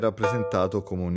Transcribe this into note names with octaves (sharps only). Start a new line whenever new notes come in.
B4 E5 A5 D6